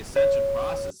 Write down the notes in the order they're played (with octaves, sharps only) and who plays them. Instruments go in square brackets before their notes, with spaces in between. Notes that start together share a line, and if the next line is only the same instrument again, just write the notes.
[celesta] C#5